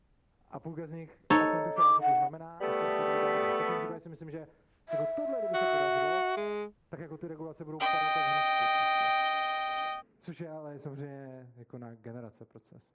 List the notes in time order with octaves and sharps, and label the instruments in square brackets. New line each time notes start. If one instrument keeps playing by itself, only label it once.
[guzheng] D#4 A4 C#5
[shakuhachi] D6
F#5
[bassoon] G3 [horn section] A3 B3
[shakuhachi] E5
[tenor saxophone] F#4
G#3
[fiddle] D#5 G5